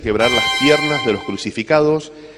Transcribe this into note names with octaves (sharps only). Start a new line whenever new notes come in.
G5 C6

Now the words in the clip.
quebrar las piernas de los crucificados